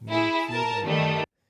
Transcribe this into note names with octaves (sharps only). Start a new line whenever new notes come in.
E4 G#4
A#4 A5
D#3 G3 A3